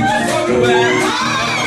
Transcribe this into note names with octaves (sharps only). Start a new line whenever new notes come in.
F4
B2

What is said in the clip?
meu sogro é.